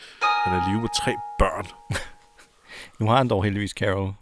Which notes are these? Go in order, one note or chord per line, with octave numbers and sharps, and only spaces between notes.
A#4 G#5 D#6